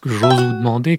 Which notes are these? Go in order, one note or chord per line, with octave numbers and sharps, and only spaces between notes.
E5
G5
F#4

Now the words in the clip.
que j'ose vous demander